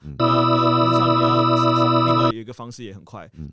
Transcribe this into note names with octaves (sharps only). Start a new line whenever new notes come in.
B2 E4 D5 B5 D#6 E6